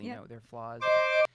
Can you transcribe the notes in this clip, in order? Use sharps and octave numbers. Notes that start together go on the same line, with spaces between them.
C5 D#5 D6